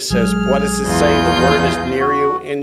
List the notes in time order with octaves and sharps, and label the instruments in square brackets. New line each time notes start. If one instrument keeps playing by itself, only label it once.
[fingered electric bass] A#1 F#3 G#3 [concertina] G#4 [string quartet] F6
[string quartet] E2 F4 G6
[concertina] F#4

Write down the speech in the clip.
says, What does it say? The word is near you, in